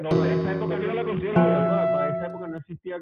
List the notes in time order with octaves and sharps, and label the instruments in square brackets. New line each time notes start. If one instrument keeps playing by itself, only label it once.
[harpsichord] F#2 [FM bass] E3
[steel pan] F3 [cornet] E5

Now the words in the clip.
no para sé. esa época No, la considero, pero- para esa época no existía